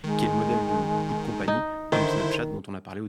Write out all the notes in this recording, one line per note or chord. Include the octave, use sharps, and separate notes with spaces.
D#3 G#3
D#4
D3 D#3 E4 C5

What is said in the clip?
qui est le modèle de beaucoup de compagnies, comme Snapchat dont on a parlé au